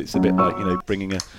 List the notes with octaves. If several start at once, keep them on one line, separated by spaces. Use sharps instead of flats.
F#2
F#3 C#6 E6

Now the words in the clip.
It's a bit like you know bringing a,